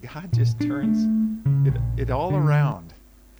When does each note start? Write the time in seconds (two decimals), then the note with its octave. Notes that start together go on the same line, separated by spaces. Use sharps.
0.33 A#2
0.61 D4
0.83 A3
1.46 C#3
1.69 A#1
2.30 D3